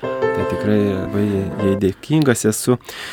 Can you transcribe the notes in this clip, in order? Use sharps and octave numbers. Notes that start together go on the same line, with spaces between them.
C3 C5
C3 A4
C3 C5
C4
C4
E4
A3
E3
G2
C5